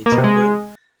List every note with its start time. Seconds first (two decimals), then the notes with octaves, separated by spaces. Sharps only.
0.06 A#3
0.12 B2
0.18 C3
0.24 G#3